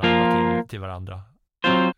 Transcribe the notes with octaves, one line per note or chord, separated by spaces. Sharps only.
F3 A#3 F4 A#4
F#3 C4 F4 C5